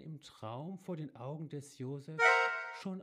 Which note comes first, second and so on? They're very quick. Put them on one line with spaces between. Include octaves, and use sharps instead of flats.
A#4 F#5 E5 C5 A#5